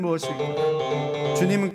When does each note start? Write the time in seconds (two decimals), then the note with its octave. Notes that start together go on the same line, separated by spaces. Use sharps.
0.23 C3
0.39 D3
0.57 D#3
0.80 C3
0.91 D3
1.14 D3
1.25 C3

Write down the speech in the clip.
무엇일까요? 주님은